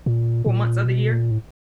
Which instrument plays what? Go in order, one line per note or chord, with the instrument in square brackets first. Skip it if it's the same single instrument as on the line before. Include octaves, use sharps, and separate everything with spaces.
[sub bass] A#2
A#2
B2
A#2
A2